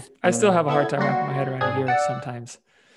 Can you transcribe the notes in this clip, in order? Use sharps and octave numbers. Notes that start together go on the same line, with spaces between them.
A#2
B3 E4 A4 G#6
F#3 G3 A#3 F#4 C6
G#2 C4 D4 G#4 D#6 G#6
D5 F#5 E6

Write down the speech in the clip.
stuff. I still have a hard time wrapping my head around a year sometimes.